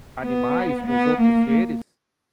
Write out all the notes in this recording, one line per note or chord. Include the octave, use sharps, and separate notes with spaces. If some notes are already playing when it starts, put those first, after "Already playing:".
B3
B3
A#3